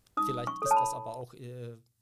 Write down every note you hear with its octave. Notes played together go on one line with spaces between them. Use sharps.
D#4 D#6
C#6
A4 C#5
A5
B5